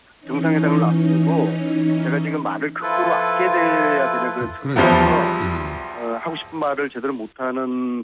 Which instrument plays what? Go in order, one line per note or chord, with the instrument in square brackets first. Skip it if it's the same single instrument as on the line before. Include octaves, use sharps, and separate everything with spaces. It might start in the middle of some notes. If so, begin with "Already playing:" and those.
[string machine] E3 C#4 D#4
[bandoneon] F3 E4 F4 A4 B4
[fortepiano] B1 E2 B2 F3 G3